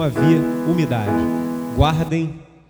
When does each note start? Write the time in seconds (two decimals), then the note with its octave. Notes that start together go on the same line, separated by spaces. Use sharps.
0.16 E3 G#3 B3
1.06 E3 G#3 B3